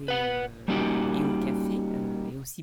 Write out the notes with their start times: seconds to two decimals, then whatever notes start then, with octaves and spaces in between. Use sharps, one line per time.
0.08 B4 F#5
0.68 G3 A#3 C#4 D#4 F#4 G4